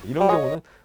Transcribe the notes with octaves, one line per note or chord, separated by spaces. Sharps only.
G3
G#3 C#5 D#5